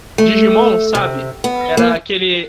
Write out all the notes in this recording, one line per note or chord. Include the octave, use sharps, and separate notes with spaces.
A3
C3
B3
A#3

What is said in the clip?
Digimon, sabe? Era aquele.